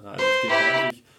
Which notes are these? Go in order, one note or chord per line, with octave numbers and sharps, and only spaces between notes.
C5
E4 G4